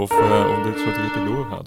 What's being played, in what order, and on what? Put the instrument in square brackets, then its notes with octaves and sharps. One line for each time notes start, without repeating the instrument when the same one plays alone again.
[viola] D4 [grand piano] A#4
[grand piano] A4
A#4
[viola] D4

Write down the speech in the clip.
Of, of dit soort ritten doorgaat.